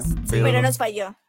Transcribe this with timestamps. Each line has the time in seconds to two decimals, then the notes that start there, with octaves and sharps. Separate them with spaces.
0.04 E3
0.11 B3
0.17 A#3
0.23 G#3
0.29 B2